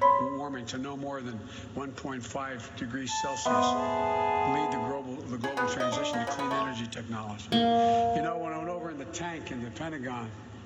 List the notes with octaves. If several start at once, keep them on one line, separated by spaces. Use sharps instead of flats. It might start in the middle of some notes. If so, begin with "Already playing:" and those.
C#5 B5 C6 B6
A5
B3 C5 D#5 E5
G#4 A5
G#4
B3
D#5
D4
A#3
C#3
B3
A3
A#3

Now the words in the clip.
warming to no more than 1.5 degrees Celsius. Lead the global the global transition to clean energy technology. You know, when I went over in the tank in the Pentagon,